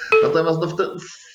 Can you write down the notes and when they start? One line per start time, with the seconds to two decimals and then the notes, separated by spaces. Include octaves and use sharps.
0.12 A4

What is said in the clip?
Natomiast no, wtedy,